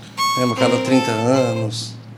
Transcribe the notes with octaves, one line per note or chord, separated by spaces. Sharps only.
C#6
C4 A#4
A4
C5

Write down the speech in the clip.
Lembra? Cada 30 anos.